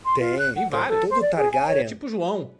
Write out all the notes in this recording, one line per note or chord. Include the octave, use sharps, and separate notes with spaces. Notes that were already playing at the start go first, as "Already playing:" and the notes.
C6
F4
F#6
F#5
C5
A4
C5
D5
G#4
G#5
C#5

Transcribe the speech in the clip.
Tem, Tem vários. Todo Targaryen, Tipo João.